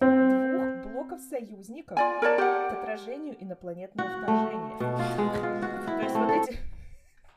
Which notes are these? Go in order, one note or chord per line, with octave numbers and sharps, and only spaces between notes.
C4
F4 D5 G#5
A#4 C#5 D5 A5
G4 F#5
F#4
A3
B2
F4
G#3
F4
F#4
E4
C4
A3
A4